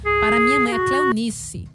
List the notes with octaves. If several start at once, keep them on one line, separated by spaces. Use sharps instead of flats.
G#4
G#4
F#4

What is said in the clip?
para minha mãe, a Cleonice.